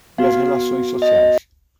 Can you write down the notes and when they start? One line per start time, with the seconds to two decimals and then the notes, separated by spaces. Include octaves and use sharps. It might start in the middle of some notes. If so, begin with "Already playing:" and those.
0.18 B3 F#4 F5
1.02 D#5